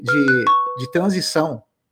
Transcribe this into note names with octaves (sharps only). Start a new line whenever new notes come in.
B4 F6
F#6
B4
C#6
B4
D#5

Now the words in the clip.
de, de transição